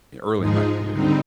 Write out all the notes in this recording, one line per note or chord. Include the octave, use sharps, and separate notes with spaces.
G#2 F3 G#3 D#4 G#4
D3 G3 C4 D#4